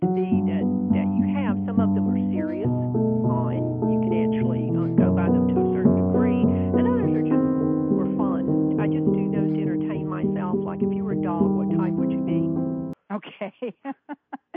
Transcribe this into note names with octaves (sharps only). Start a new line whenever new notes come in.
F#3
G2
B3
G2
G2
G2
G2
B3
D#4
B2
A3
B2
D#4
A3
A3
B2
E3
F#2
B3
F#4
F#2
B3
F#2
B3
D#3
C4
D#3
G3
C4
D#3
D#3
G3
D#3
D#3
D#3
G3
G3
G3
D#3
G3
E3
C4
E3
C4